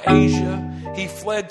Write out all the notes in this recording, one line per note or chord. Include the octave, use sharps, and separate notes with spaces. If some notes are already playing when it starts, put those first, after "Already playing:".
F2 D#3 B3 D#4 G#4